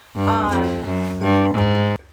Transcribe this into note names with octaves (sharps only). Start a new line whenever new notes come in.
G2
F2
F#2
G2
G#2